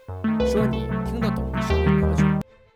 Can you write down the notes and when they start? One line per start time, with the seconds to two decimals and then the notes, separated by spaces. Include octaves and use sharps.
0.08 F#2
0.24 D#3 A3
0.40 C2 B4
0.57 C3 F#3 A3
0.73 C2 A4
0.89 C3 F#3 A3
1.06 C2
1.21 C3 F#3 A3
1.38 C2
1.54 C3 F#3 A3
1.70 D#2 G4
1.86 D#3 G3
2.03 D#2
2.18 D#3 G3